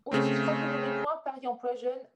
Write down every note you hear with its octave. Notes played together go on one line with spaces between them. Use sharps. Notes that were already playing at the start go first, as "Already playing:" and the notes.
C#3 A3 C4